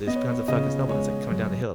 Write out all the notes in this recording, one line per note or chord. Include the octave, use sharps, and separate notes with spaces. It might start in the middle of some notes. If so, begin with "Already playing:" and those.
B3 D#5
C#5
C#5
C#3 D#5
G#3 C#5
F#2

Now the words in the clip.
It becomes a fucking snowball. It's like coming down the hill.